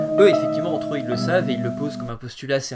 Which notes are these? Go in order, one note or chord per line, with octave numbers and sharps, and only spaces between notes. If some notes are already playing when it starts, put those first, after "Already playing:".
Already playing: D#3 A3 D#4 D#5
D#5
E5
B2 G3 B3 E5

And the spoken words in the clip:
eux, effectivement, entre eux, ils le savent et ils le posent comme un postulat assez